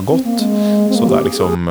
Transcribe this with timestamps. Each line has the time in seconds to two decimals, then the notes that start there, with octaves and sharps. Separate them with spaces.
0.10 C4
0.24 A#3
0.39 G#3
0.89 C4
0.95 A#3
1.09 G4
1.24 G#4
1.37 G#4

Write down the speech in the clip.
har gått. Så det er liksom